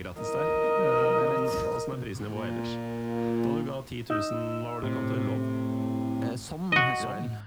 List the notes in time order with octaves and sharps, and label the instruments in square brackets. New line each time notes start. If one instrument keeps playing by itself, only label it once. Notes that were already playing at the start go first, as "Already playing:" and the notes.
[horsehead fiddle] A#4 D#5
[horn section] A#2
[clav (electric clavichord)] D#4 [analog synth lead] E6
[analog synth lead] A2 [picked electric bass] C3
[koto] F#4 D#5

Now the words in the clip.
gratis der. Eh, men åssen er prisnivået ellers? Da du ga 10 000, hva var det du kalte det? Lov? Eh, Som, heter Som, det vel.